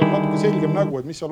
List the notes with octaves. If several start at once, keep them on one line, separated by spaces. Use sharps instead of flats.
D3 D#3 G3 D#4 E4 G#4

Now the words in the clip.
on natuke selgem nägu, et mis seal